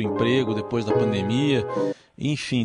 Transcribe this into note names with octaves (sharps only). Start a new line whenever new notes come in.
G#2 G3 D4 G#4
C5
G#4
B2 B3 D#4 G#4
C5
D3 G3 B3 D#4 B4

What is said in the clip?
o emprego depois da pandemia. Enfim,